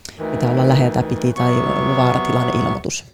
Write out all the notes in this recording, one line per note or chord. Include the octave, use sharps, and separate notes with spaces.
D2 D#3 E3
C3 F#3 B3 C#6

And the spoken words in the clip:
pitää olla läheltä piti tai vaaratilanne ilmoitus.